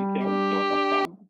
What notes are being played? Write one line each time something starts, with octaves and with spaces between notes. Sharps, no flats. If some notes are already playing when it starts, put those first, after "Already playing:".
Already playing: G3
D4 G4
D4